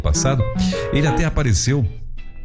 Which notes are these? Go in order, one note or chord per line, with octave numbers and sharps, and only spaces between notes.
E3 G3
C5
F#3
G#4 A#4 C#5
B3 D#4 A#4 B4 G#5